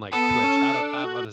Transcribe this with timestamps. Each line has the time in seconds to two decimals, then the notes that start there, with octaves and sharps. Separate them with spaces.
0.12 B3 A4
0.44 C#4
0.74 D4
1.04 F#4